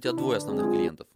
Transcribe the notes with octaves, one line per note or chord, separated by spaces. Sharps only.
E4
D3 D4
B4
G#3 C4 G#4
G#4
F4